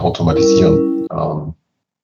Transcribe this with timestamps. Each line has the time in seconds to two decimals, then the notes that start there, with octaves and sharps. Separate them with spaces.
0.29 A#4
0.33 E4
0.37 C#4
0.42 G3